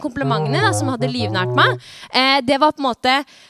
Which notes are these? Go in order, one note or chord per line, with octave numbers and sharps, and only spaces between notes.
C#3
D#3
C#3
A2
G#2
A2
C#3
G#2
A2
B2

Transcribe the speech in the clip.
Komplimentene da, som hadde livnært meg. Uh, det var på en måte